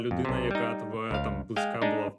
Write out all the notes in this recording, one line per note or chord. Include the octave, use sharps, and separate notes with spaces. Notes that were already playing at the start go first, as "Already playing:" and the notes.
F2
B1 C3
G3 D#4
C#2 F5
G#3 F5 G5
G#3 D4 D#4